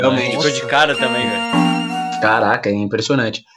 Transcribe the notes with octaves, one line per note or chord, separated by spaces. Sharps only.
C#5
A#4
A#3 F6
F3 B3 D4 G5
F#5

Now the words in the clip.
Realmente. Ficou de cara também, velho. Caraca, é impressionante.